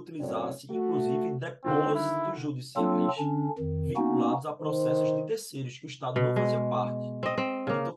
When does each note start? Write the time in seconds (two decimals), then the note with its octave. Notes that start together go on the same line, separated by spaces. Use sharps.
0.21 F#2 A2 C#3 C4 C#5 D5
0.70 A3 F#4
1.64 D3 D#3 C4 F4
1.95 E4
2.77 F#3 A#3 C4 D4 F4 A4
3.18 D3 C#4 D4
3.59 F2 D#3
3.96 A#3 B3 C#4 D#4 F#4
4.61 D#3 C5
6.16 B2
6.36 G#3
7.23 C4 D#5
7.38 C4
7.67 C#3 A#3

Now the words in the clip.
utilizasse, inclusive, depósitos judiciais vinculados a processos de terceiros, que o Estado não fazia parte. Então,